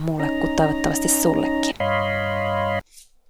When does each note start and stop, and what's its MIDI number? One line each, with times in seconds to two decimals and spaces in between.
0.19 1.71 61
0.19 1.71 63
0.19 1.71 82
1.80 2.79 43
1.80 2.79 73
1.80 2.79 75
1.80 2.79 77
1.80 2.79 83
1.80 2.79 84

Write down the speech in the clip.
mulle kuin toivottavasti sullekin.